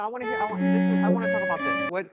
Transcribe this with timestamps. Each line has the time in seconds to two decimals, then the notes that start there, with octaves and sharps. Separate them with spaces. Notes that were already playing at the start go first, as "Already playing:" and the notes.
0.24 A4
0.54 F#3 C#4
1.22 C#5
1.58 C#4 D5